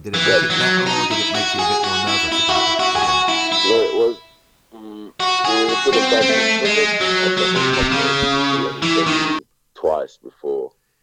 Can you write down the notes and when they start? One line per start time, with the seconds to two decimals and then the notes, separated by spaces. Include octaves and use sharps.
0.14 E3
0.50 F#3
0.87 D#4
1.11 E4
1.35 F#4
1.59 G#4
1.84 F#4
2.07 E4
2.32 E4
2.49 F#4
2.56 E4
2.80 F#4
2.96 G#4
3.03 F#4
3.28 E4
3.52 E4
5.20 F#4
5.45 G#4
5.69 F#4
5.93 C4
6.21 C4
6.29 A3
6.65 G#3
7.01 F#3
7.37 F#3
7.55 C3
7.73 C3
7.92 C#3
8.82 E3
9.06 D#3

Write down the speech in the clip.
Did it make Yeah. it better or did it make you a bit more nervous about the, the game? No, it was. Um, it was a good and bad thing because I had the whole comfort of we beat them friendly twice before,